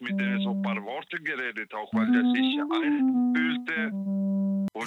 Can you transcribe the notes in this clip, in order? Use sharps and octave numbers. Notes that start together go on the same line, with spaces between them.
G3
A3
B3
B3
C4
D4
E4
D4
C4
B3
A3
G3
G3